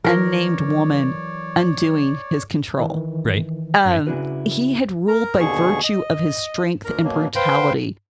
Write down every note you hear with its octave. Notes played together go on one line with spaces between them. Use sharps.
E3 F#3 A#4 C#5 D5
D#3 E3
C#3 D4 E4 F#4 B4
A#4 A#5
D#2 B2 D3 G#4 C#6
D#5
D2 A#4 A#5
B2 F#3 A#3
B4 C5 F5 G5 C6 G6